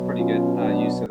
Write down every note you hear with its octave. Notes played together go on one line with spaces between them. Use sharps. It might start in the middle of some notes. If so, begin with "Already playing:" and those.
Already playing: B2 F#3
C#4 F4
B3 D4